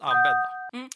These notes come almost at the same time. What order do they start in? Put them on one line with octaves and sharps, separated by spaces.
D#6 G6 F#5